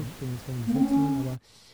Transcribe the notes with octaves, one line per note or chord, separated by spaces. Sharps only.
A#3
C4
C#4